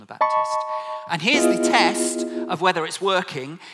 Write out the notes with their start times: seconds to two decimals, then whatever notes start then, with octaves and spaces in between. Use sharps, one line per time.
0.21 D#5 A5 B5 C#6
1.34 B3 E4 F4 G#4 D#5 F6